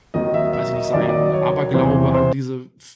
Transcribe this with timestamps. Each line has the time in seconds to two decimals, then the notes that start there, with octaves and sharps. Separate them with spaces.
0.14 D#2 D#3 F#3 D#5
0.34 E5
0.53 E5
0.74 D#5
0.93 D#2 D#3 F#3 D5
1.02 D#5
1.09 D5
1.33 C#5
1.74 E2 C3 E3 C5
2.14 C5